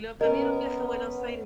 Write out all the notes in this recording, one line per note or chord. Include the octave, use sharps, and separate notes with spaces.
B3 C#4 A#4 D#5